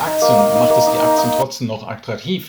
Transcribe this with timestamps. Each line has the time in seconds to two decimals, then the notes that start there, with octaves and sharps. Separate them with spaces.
0.06 D#4
0.22 A#3
0.38 A#3
0.55 D#4
0.70 A#3
0.87 D#4
1.02 D#4
1.18 D#4